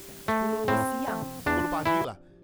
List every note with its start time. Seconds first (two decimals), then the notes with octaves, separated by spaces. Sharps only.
0.28 A3
0.68 A2 C4
1.08 A3
1.46 E2 D4
1.86 E3 E4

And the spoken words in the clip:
sekarang? 10 siang. 10 pagi lah.